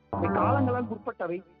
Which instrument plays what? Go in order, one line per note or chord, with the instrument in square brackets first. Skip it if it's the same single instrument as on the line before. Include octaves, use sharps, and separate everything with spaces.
[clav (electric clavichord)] G2
G3
G#2